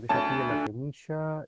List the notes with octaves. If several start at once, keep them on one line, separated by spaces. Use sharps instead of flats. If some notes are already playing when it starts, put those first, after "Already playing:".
D2 A5
D3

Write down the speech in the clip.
que ella tira la semilla